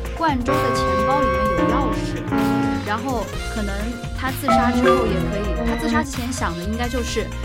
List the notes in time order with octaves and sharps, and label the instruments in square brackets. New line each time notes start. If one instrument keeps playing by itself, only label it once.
[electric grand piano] C3 [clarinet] C5 [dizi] C#6
[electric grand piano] F3 D4 D#4
[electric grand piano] F#2 A3 [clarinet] C#4
[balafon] A#3 E5 G5 [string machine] B3
[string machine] E3 [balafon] F#4 C5 D6
[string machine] D#5
A#3 B6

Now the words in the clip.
冠州的钱包里面有钥匙。然后可能他自杀之后也可以，他自杀之前想的应该就是